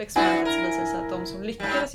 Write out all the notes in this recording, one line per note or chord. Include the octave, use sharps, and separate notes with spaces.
B3 D4 E4 F#4 G#5
A#4
G#2 G3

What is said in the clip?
experimentet så visade det sig att de som lyckades